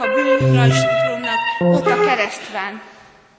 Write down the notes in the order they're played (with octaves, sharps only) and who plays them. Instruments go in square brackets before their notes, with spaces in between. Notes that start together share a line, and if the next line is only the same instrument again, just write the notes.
[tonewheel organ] C5
C3
E5
A#5
F3
G#4